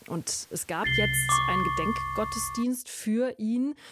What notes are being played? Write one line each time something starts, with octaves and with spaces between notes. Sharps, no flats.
F#1 C2 A6 C7 G7
C#6 D6